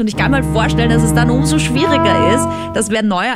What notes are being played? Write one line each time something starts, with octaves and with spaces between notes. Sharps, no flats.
C#2 D#3
F#1 E4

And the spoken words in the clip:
Und ich kann mir halt vorstellen, dass es dann umso schwieriger ist, dass wer neuer